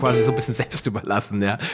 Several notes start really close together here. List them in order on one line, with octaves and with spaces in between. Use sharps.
A4 E4 G4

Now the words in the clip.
quasi so ein bisschen selbst überlassen, ja,